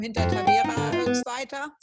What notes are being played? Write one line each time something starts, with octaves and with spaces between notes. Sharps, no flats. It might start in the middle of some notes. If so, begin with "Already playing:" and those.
F2
F#4
G5
D#4
D3
F4
B3